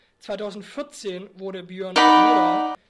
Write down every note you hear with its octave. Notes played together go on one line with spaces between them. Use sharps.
D#4 D5 F#5 B5